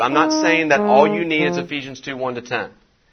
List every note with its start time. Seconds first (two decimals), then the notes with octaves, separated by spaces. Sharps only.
0.12 D#4
0.75 G#3
1.39 F3